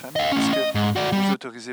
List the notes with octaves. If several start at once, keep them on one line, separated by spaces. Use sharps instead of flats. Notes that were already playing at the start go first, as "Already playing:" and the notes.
D#5 F5
A3 C#4
D#5
G#2
F#4 D5
G3